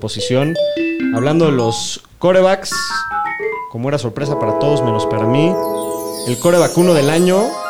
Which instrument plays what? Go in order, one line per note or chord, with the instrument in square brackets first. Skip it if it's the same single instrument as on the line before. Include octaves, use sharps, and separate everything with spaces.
[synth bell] B4
A6
D5
E4
C4
C#6
F3
G#5
[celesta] C#6 F6 A6
A#5 E6 G6
G#5 E6 F#6
A5 A#6 C#7
G#4 A4 C7
B5
[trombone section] A#1 A3 E4 G#4 B4